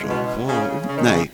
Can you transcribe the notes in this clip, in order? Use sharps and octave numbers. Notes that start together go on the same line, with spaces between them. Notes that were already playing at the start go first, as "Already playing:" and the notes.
Already playing: E2 C#3 G#3 C#4
B2
C#3
C#3
D#3
C#3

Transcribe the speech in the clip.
då? Vad? Nej,